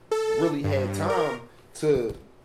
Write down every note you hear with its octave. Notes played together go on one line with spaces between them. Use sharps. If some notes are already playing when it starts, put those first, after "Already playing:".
A4
G2
A#4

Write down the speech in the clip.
really had time to,